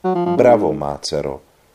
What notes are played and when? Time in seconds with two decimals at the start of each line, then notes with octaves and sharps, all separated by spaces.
0.04 F#3
0.15 F3
0.26 F3
0.37 C#3
0.48 G#2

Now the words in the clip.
bravo, má dcero,